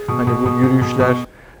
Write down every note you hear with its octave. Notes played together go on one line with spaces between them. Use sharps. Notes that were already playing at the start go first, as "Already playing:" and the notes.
Already playing: G#4
B2
B2
B2
B2
B2
B2